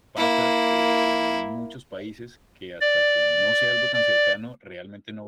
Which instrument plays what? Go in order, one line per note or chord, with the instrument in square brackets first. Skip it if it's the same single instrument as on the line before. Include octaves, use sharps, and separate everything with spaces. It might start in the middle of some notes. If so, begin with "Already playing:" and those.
[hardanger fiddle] A#3 E4
[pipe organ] D5
D5